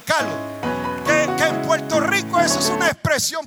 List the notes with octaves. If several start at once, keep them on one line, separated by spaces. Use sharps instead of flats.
G#2 G#3 C#4 E4
E2 B2 F#3 C#4 B4 B5
B4 B5
C#3 E3 B3 C#5 C#6
F#4 F#5
C#3 G#3 C#4 E4
A2 E3 A3 C#4
D2 D3 F#3 B3 E4 E5
C#4 C#5
A3 A4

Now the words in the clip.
Carlos, que, en Puerto Rico eso es una expresión